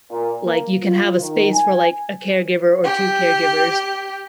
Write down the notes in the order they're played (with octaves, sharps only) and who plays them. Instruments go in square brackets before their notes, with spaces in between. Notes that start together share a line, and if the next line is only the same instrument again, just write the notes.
[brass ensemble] A#2
A#3
F4
D#3
G#5
[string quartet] G4